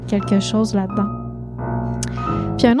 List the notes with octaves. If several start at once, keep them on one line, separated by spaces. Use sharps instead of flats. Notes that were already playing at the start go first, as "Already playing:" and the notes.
Already playing: B1 A#2
B1 A#2 E6
B1 A#2 D#6
B1 A#2
D#6
G#1 G#2 E3 E6